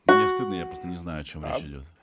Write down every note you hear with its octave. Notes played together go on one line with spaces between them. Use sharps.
F#4